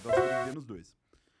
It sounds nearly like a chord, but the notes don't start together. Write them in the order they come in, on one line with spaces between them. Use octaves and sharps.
E5 C5 F#4